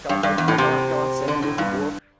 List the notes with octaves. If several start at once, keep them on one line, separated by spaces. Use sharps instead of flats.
G2
G2
E2
A2
C3
D3
A2
G2